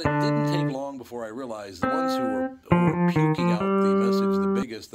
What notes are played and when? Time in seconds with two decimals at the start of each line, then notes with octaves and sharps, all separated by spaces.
0.05 D3 D4
1.83 C4
2.72 F3
2.87 D#3
2.93 F3
3.16 D#3
3.38 F3
3.60 G3